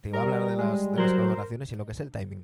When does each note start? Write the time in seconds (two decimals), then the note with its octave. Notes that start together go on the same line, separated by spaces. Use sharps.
0.13 G3 A#4
0.59 G#3
0.98 F#3 A#4 C5